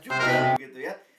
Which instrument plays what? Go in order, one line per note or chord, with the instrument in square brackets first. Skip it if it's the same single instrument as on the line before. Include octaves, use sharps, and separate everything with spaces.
[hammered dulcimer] C3 [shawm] C5
[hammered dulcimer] B2 [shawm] A#4
[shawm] B4
[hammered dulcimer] C3